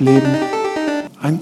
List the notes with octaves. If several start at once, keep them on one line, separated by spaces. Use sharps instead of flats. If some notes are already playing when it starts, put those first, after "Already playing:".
G4
D#4
D4
D#4
G4
A4
G4
D#4
D4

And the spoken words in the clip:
leben. Ein